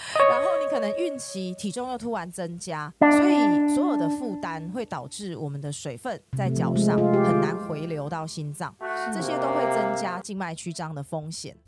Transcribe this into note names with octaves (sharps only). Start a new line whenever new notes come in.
C#5 D#5
D4
C3
A3
F3
G#3
F4
G4
F4
A3 F#4
C3 A#3